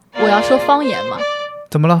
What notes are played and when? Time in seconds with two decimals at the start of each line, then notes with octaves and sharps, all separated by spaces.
0.15 A#3 F4 G#4 D5
0.83 C5
1.17 D5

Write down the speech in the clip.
我要说方言吗？怎么了？